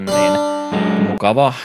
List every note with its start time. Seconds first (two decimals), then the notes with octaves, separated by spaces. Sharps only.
0.07 G3 D4
0.72 F#2 G#3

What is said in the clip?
niin mukava